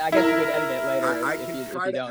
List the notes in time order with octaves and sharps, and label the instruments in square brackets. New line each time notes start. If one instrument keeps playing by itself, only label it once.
[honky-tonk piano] E4 A#4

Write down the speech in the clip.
I guess you could edit it later. I, if, I can if you, try if to don't.